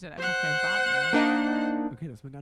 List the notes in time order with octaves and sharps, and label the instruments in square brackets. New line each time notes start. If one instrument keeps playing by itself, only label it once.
[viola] C5 F#5
[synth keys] A#3 D4 D#4